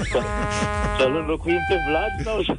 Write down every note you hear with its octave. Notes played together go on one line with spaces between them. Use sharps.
G#3
G5